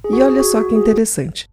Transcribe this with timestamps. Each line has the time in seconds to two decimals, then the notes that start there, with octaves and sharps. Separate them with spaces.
0.04 G#4
0.13 F#4
0.22 G#4
0.40 F#4
0.58 F#4
0.76 G#4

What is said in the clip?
E olha só que interessante.